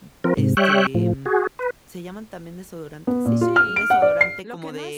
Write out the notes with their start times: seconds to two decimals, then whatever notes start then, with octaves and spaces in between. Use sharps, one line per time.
0.24 F3 C4 A#4
0.37 G#2 C3
0.57 G3 C#5 E5 G5 F#6
0.95 A2 F3
1.25 F#4 G#4
1.59 B4
3.07 B3
3.25 A#2
3.41 F4
3.56 F6
3.76 D7
3.90 F#5
4.02 D5
4.21 C7